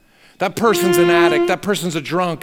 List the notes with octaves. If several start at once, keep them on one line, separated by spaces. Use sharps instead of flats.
F4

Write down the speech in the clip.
That person's an addict. That person's a drunk.